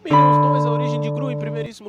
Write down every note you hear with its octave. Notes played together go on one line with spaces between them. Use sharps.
D3 B5